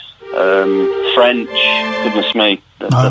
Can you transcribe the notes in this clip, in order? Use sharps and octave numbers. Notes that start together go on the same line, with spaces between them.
G4 A#4
A3 C5 D5 A5 C6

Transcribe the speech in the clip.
um, French. Goodness me, the, Wow.